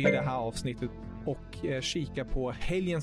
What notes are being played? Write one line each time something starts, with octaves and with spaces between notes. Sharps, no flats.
G1 G3 A#4 C5 D5 C7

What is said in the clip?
i det här avsnittet och eh, kikar på helgen